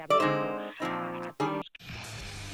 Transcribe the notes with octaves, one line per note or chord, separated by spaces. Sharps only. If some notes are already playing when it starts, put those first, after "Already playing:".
D5
D3 G#3 C4 D#4 C5
A#2 F3 C4 D#4
D#3 G3 D4 G#4